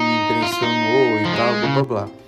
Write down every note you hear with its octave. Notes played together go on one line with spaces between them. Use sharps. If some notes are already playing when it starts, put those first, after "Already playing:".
Already playing: D#4
F4
F4
D#4
F3
G#3
C#3